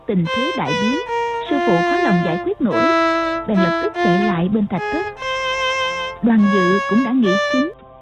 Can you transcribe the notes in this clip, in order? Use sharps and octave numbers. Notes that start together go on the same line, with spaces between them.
C5
B4
A#4
F4
E4
E4
F4
G#4
C5
C#5
D5